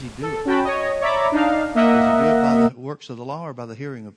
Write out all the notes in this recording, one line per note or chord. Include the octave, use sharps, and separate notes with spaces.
A4
C#4 F#4 G5 A5 B5
C#5 D#5
C#5 D5 E5 A#5 B5 D6
D4 D#4 F5
A#3 A#4 D#5 E5 F#5